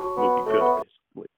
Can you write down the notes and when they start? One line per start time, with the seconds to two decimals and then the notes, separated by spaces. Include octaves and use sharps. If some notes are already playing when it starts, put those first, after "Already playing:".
Already playing: F#4 C#5 A5 C#6
0.17 B3
0.46 A3 A4 C#5 E5 C#6
0.60 B3